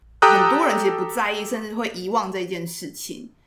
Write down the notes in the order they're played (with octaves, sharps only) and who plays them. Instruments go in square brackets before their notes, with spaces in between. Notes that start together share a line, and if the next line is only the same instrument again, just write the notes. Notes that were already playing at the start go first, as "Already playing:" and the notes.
[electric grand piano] G4 A4 G5 A#5 D#6 F#6